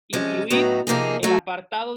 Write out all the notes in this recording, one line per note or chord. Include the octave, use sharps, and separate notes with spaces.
C3 F3 G#3 C#4
A2 F#3 B3 D#4
C3 F3 A#3 D#4 G#4
F#3 A3